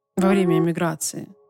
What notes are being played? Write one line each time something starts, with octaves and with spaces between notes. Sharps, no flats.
F4
F#4
F4
F#4